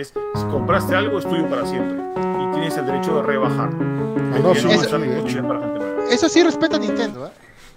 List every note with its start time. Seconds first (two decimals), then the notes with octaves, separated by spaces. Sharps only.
0.16 G#4
0.34 G#2
0.53 F#3
0.71 G#2
0.89 C#4
1.07 C#4
1.25 F#3
1.44 C#4
1.62 F#3
1.79 C#4
1.98 F#4
2.16 F#3
2.34 F#3
2.52 D4
2.70 F#4
2.89 F#3
3.08 A3
3.25 A3
3.43 C#3
3.62 E3
3.80 C#3
3.98 A3
4.16 C#3
4.35 A3
4.53 B2
4.70 A3
4.89 A3
5.07 A3
5.25 B2
5.43 D4
5.62 D4
5.80 B4
5.97 G#4
6.16 G#4
6.34 D4
6.52 D4
6.71 G#3
6.88 C#4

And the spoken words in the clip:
es si compraste algo es tuyo para siempre. Y tienes el derecho de rebajarlo. Ah, Que no, ya sí, para gente nueva. Eso sí respeta a Nintendo, ¿eh?